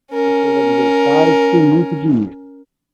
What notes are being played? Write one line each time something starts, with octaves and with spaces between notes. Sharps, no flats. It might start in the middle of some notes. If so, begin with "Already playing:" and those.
C#4 A#4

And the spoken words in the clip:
dos seus adversários, tem muito dinheiro.